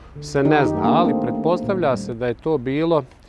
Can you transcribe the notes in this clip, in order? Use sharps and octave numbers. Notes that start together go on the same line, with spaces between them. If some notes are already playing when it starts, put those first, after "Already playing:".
D3
D#3 D#4 G4
D#4 G4
A3
A#3 D4
A3 C4
A3
A#2
G3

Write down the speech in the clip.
se ne zna, ali pretpostavlja se da je to bilo